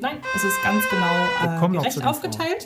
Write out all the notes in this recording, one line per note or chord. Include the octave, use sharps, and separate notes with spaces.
C5
B4